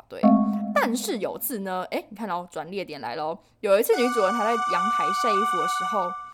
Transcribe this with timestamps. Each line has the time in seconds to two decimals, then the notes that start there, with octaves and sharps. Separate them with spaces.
0.23 G#3 A3 C4 D#5 F5 C#6
3.93 F#5 D6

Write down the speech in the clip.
对。但是有次呢，诶，你看到转捩点来了，有一次女主人她在阳台晒衣服的时候。